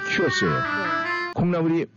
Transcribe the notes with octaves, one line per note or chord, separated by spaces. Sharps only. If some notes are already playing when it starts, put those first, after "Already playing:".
Already playing: G4
F#4
E4
D4
E4
F4